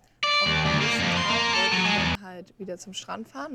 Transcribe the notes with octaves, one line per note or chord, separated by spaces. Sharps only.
D5
D#2
D2
A#3
F2
C6
A#3
A4
F#3
G#3
E2